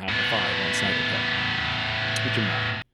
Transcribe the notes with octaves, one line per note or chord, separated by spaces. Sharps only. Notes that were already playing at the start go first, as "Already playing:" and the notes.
A2 B3